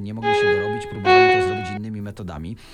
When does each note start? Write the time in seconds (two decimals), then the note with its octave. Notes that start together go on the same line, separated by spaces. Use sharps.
0.23 G#4
1.06 F#4